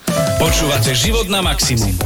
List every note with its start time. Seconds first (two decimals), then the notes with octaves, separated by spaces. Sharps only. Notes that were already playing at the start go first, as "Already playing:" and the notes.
0.10 D5
0.16 C4 E5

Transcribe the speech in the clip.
Počúvate Život na maximum.